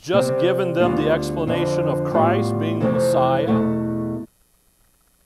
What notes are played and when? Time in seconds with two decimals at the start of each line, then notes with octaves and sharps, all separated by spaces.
0.13 C3 G3 C4
0.80 D2 D3 G3 B3 F4
1.47 F2 D3 F3 C4
2.13 A2 G3 B3 F4
2.80 F2 C3 E3 A3 C4
3.47 E2 B2 A3